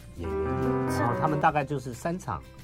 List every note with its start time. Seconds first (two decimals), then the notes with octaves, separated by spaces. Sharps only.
0.24 G3
0.46 C3
0.66 B3
0.87 D#4
1.09 F#3